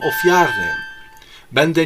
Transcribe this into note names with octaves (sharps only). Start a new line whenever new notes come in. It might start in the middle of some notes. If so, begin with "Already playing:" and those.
A5 G6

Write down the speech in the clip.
ofiarnym. Będę